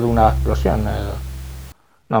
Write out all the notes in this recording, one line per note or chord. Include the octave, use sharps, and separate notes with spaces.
C2 F2